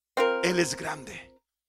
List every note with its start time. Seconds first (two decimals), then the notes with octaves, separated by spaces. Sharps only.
0.17 C4 F4 A#4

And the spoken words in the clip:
Él es grande.